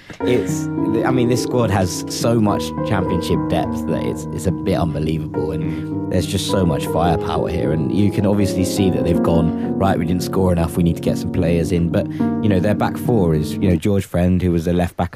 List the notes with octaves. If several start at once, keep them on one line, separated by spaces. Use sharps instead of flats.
F#2 A#4
D#3
F#2 E4
F4
D#3
G4
F#2 A4
D#3 B4
F#2
D#3
D#2 B4
D#3 C5
A#4
D#2 B4
D#3
D#2
D#3
D#2
D#3
G2
D#3
G2 A#4
D#3
G2
D#3
G2 B4
B4
D#3
A#4
G#2 G#4
F3 G4
G#2 E4
F3
G#2 D#4
C#4
F3
C4
G#2 B3
C4
F3
A#3
F#2 A#3
C#3 F3 B3
F#2
C#3 F3
F#2
C#3 F3
F#2 A#3
C#3 F3
G2
D#3
G2 A#3
D#3
G2
D#3
G2 A3
A3
D#3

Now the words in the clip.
it's. I mean, this squad has so much championship depth that it's it's a bit unbelievable, and mm. There's just so much firepower here, and you can obviously see that they've gone right. We didn't score enough. We need to get some players in, but you know their back four is you know George Friend, who was the left back